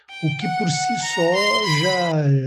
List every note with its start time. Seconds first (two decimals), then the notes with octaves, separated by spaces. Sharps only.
0.10 G5
0.41 F#5
0.72 F#5
1.03 A#5
1.34 C6
1.64 B5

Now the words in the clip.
o que por si só já,